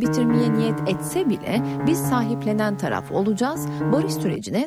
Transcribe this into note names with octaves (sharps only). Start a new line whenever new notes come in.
D#3
D3
C#3
C#3
C#3
D3
D#3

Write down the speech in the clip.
bitirmeye niyet etse bile biz sahiplenen taraf olacağız, barış sürecine